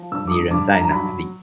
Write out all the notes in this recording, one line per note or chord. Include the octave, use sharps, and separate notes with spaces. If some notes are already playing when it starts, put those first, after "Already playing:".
Already playing: F3
G2 E6
D6
D#6
G2 D6
A#5
A#5
F#3 B5